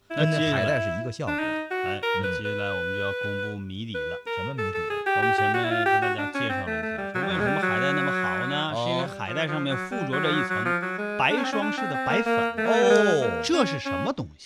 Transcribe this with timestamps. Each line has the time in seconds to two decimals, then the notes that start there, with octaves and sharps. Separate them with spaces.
0.11 E4
1.28 D4
1.39 D#4
1.71 F#4
2.03 A#4
2.24 B4
2.45 B4
3.95 B4
4.26 A#4
4.58 A4
4.75 A4
4.90 G#4
5.06 G4
5.22 G4
5.38 G4
5.54 F#4
5.64 E4
5.71 F4
5.86 G4
6.02 F#4
6.18 D4
6.34 C#4
6.50 C4
6.67 A3
6.83 A3
6.98 G3
7.14 F#3
7.23 G3
7.31 F#3
7.40 G#3
7.46 G3
7.62 F#3
8.98 F#3
9.06 G3
9.27 F3
9.48 F3
9.70 F#3
9.91 G3
10.13 F#3
10.24 F3
10.34 F#3
10.50 F#3
10.65 F3
10.82 F#3
10.98 G#3
11.30 D4
11.38 C#4
11.45 C4
11.53 C#4
11.62 D4
11.78 C4
11.94 C4
12.10 A#3
12.26 A#3
12.58 A3
12.66 A#3
12.74 A3
12.82 G3
12.90 G#3
13.21 A#3
13.54 C#4
13.85 C#4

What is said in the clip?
跟那那接下来海带是一个效果。哎，那嗯接下来我们就要公布谜底了。什么谜底啊？我们前面跟大家介绍了一下，说为什么海带那么好呢？哦是因为海带上面附着着一层白霜似的白粉。哦，这是什么东西？